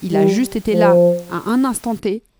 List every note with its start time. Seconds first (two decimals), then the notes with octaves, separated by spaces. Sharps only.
0.11 G3
0.72 F3